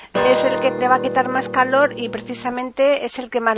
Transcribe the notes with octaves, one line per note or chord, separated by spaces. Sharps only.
A#2 D#3 G3 B4 C5 D5 D#6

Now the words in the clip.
es el que te va a quitar más calor y precisamente es el que más